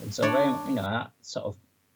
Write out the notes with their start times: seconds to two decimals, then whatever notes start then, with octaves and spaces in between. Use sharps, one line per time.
0.22 D4 C#5 D5